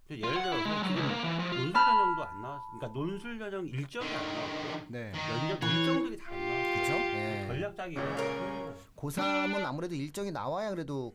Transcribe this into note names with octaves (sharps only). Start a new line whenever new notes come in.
F4
F#5
E4
G#3
F#3
C#2
A#3
E3
F3
F4
A5 B5 F6
D3 D#3
D#3 D#4
E3 C#5
F4 G4
C#2 A#2 C#3 C#4
A#4 F5
D4